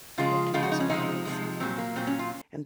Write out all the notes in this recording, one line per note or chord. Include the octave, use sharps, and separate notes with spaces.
C#3 F3 G#3 F4
C#3 F3 G#3 F4
F#4
D#4
C#4
C3 F3 G#3 D#4
C3 F3 G#3
A#2 F#3 C4
A#3
A#2 F#3 C4
C#4
F4